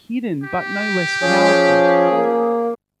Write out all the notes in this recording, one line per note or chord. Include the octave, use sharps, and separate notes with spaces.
G4
F3 C#4 G#4
A#3